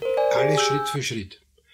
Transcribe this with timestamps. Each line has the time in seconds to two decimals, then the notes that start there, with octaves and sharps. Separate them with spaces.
0.02 A#4 C5
0.17 D5 G#5
0.36 G4 G#4
0.56 G#5 E6 G6